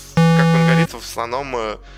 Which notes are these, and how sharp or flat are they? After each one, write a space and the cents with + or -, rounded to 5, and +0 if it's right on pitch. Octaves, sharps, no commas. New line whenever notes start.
E3 +5